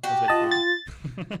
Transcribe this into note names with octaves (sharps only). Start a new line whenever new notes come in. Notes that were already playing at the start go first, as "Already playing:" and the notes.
F#4 G4
F4 D#5 A5
A6